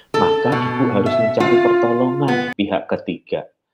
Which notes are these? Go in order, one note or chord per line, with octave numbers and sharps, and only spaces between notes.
A4
B2
E5
F4
B3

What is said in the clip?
maka ibu harus mencari pertolongan pihak ketiga